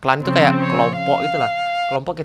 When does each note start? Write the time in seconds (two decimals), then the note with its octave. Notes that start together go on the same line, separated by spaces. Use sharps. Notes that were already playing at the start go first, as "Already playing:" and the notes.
0.23 C#3 F3 C4
0.60 C#5
0.97 F5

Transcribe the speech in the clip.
Klan itu kayak kelompok itulah kelompok